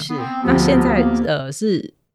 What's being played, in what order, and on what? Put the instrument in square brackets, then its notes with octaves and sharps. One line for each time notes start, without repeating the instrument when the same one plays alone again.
[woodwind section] B3
C4
[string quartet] D2 C3 F3 [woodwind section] B3
[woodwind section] A#3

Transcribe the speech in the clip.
是，那现在呃是。